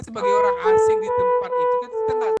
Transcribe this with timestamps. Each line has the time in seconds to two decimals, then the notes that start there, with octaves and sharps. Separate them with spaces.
0.21 B4
0.64 A4
1.08 B4
1.50 B4
1.94 A4